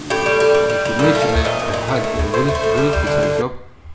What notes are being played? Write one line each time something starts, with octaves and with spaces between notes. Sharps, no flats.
A2 G4
G3
G3
G3
G3
G3
A#2 A4
A3
F5
F3
A#2 D#5
A#2
A#2
A3
A2
A2
A2 C5
A3
C5
A2
G3
G3
D3
D3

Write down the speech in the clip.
er gymnasielærer og Ja. har et vel, velbetalt job.